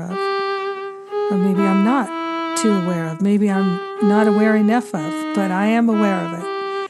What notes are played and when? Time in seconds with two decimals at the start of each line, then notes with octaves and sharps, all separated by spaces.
0.12 G4
1.09 G#4
1.56 E4
2.05 E4
3.50 G4
3.98 G#4
4.96 D#4
5.92 E4
6.41 G4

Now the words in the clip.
of. Or maybe I'm not too aware of. Maybe I'm not aware enough of, but I am aware of it.